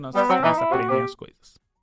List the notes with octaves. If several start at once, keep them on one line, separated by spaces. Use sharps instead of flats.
G3 B3
F#3 C4
E3 D#4
E4
C3 F#4
C3 G4